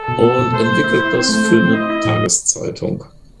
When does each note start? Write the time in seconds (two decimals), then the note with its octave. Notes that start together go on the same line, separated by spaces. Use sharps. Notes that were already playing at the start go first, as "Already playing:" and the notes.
Already playing: A4
0.08 B2
0.23 B3
0.39 B2
0.53 A3 C5
0.69 B2
0.84 E4
0.99 E4
1.14 C4 C5
1.29 A3
1.45 A3
1.60 C4
1.74 E4 D#5
1.90 E4
2.05 A2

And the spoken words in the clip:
und entwickelt das für eine Tageszeitung.